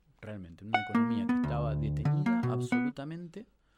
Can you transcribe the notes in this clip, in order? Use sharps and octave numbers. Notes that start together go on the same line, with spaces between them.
F#5
A#3
B3
D2
D3
A#3
B2
B3